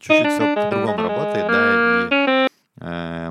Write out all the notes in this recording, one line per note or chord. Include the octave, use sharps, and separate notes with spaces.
D#4
D4
D4
G#3
G3
G#3
A3
G#3
A#3
C#4
C4